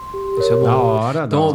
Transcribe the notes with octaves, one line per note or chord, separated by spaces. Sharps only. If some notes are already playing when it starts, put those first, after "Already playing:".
Already playing: C6
G4
A#4 C#5
G4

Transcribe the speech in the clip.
Isso é bom. Da hora, da Então, hora.